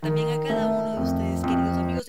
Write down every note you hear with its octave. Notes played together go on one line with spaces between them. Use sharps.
D#3
A3
F2
F2